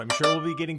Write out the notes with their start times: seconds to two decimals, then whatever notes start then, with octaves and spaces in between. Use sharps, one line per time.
0.10 D5
0.24 D5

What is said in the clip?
I'm sure we'll be getting